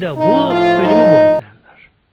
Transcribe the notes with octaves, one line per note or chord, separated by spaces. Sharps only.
A2 F3 D#4
F4
D#4